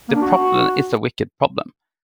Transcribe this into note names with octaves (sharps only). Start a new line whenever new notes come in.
A#3
D4
F#4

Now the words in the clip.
The problem is a wicked problem.